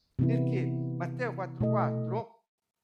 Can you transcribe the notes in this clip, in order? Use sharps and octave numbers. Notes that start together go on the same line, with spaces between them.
C3 E3 B3 E4
B2 A3 E4 A4 D#5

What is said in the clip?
perché Matteo 4:4